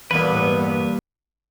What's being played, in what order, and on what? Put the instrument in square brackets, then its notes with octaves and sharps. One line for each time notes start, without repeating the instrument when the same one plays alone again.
[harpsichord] E2 A#2 [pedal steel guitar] G3 A#3 B4 [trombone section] B3